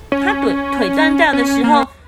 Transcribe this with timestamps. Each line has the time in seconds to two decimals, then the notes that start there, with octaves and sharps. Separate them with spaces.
0.12 C#4
1.33 C#4
1.64 A#3